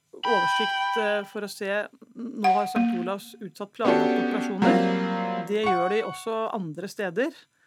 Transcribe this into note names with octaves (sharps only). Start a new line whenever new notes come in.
G5 B5
F#5
A#3
B3 C#4 D4 F#4 G4 A4
F#3 G3 A#3 C4 F4
F#5 C#6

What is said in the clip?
oversikt Eh, for å se Nå har St. Olavs utsatt planlagte operasjoner. Det gjør de også andre steder.